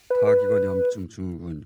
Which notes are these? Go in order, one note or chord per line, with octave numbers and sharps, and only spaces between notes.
B4
B4